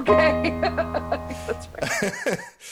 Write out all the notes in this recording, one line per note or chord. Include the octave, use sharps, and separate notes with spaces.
E2 D#5 C6